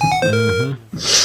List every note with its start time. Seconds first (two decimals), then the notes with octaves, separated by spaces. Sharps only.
0.01 G#5
0.12 F#5
0.22 C5
0.33 A#4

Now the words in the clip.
Mhm.